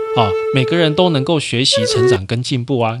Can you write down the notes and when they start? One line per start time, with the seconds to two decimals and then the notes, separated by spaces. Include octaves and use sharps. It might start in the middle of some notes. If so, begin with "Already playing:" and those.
Already playing: A4
1.72 C#5
1.80 B4
1.88 A4
1.95 F#4